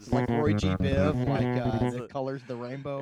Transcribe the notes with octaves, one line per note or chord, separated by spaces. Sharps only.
B2
A#2
G#2
F#2
F#2
F2
F#2
B2
C#3
B2
B2
A#2
B2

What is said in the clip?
Like Roy G. Biv, like uh, the the- colors of the rainbow?